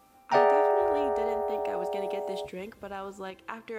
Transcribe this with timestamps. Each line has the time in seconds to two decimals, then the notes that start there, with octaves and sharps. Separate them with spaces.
0.32 G#4 D5 E5 F#5 G5 A#5